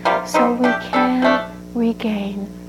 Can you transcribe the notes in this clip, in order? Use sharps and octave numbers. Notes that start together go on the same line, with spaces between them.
C3 G3 A#3 F4
G3 C4 D#4
A3 D4 G4
G3 D4 A4
F3 A3 D4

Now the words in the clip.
so we can regain